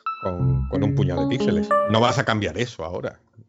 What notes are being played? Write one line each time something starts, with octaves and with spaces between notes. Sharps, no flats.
E6
C2
C#3
C#4
G#3
D5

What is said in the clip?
con, un puñado de píxeles. No vas a cambiar eso ahora.